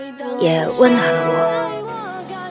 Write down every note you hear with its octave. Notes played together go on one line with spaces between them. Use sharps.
B3
E3 E4